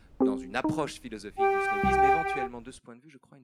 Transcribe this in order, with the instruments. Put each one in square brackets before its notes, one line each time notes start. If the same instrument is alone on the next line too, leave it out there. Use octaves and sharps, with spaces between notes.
[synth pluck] C4 G4
D#4
[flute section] G4 G5
[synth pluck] C2